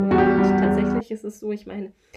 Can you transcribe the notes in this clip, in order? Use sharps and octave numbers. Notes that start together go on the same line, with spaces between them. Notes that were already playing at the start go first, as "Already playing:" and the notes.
Already playing: G3
E2 F#4
G4
F#4
G3
E2